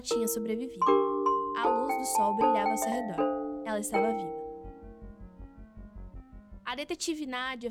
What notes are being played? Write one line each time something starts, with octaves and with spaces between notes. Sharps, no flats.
E4 A#4
C6
D4 G4 A#4 D6
C6
E4 A4 C5 A5
G5
A5
D4 A4 C5 A5
G5
E5
F5
D4 A4 C5
E4 A#4 G5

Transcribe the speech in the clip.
tinha sobrevivido. A luz do sol brilhava ao seu redor. Ela estava viva. A detetive Nadia